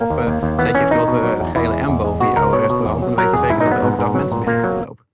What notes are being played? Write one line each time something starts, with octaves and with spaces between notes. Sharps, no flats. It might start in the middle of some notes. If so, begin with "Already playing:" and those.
Already playing: A#3
D#2
D#2
D#2
E3 B3
E3 C#4
B2 D#4
B2
F#3
E2
E2 E4
G#3
E2
G#3
B2 F#4
C#2 A#4
B2 C#5
B2
E2
F#3
F#3 A#4
E2 G#4
G#2 E4
D#4
F#3
B3
G#2
G#2
F#3
A#2
A#2 A#3
F#3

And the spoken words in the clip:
Of eh, zet je een grote gele M boven jouw restaurant en dan weet je zeker dat er elke dag mensen binnenkomen lopen?